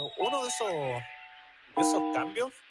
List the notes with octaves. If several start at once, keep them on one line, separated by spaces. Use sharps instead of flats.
F#5 A5 E7 F#7
D#4 A#4 F5 G5 B5